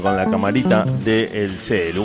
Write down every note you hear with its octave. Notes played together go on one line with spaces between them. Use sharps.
F#5
A3
D4
F#3
C3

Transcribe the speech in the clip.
Con la camarita del celu.